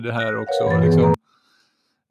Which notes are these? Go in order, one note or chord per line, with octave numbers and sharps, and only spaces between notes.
F#6 A#6
A#4 B4 C#5 F5 F#5
G2 E3 B4 B5 A6
D#3 B3 G#4 B4
B4 A#5